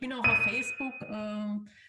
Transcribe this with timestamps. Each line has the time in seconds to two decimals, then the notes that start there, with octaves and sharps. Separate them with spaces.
0.24 D#7